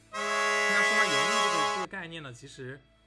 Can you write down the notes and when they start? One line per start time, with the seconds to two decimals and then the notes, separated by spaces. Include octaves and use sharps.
0.14 G#3 C#5 E5